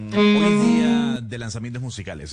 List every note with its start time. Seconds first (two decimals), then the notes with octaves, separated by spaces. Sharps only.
0.15 G#3
0.58 A#3